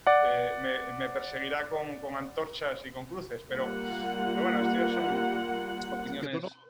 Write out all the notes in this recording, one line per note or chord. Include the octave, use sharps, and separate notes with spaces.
D5 F#5
G3 A#3 F4 F#5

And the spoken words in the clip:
eh, me, perseguirá con, antorchas y con cruces. Pero, pero bueno, esto ya son opiniones.